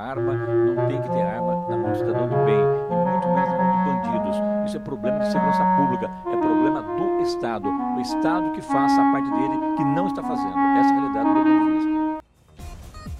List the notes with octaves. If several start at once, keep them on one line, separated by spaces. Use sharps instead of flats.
A#2
A#2
A#2
B2
F3
F3
A#2
G#2
A#2
B2
C#3
F3
F#3
F3
F#3
F3
F#3
A#3
G#3
G#3
G#3
F#3
F4
D#4
F4
C#4
B3
D#4
C#4
D#4
D#4
D#4
C#4
B3
C#4
C#4
C#4
D#4
D#4
D#4
D#4